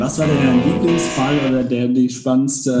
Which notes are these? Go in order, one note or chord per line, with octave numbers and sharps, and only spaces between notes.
F2 C3 A3 B3
D#4 F#4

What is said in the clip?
Was war denn dein Lieblingsfall oder der die spannendste?